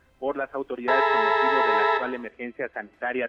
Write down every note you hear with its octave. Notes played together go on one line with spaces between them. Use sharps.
G#4 A4 E5 A#5 B5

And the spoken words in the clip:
por las autoridades con motivo de la actual emergencia sanitaria.